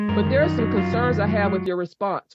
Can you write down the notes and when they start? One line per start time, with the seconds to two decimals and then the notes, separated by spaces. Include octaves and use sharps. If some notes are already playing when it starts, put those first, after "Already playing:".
Already playing: G#3
0.08 F#2 A#4
0.26 D#3
0.42 F#2 D#4
0.59 F#3
0.76 F#2 F4
0.92 D#3
1.10 F#2
1.27 F#3
1.44 G#3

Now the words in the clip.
But there are some concerns I have with your response.